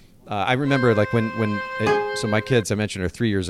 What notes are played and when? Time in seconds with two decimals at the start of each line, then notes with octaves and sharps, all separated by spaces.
0.65 C5
1.86 G#4